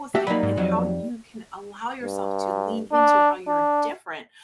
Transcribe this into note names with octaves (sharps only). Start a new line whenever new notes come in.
A3 F#4 G4 E5
F#3 G3 A#3 D#4 B5
G#2
F2 F#3
G2
D4
D4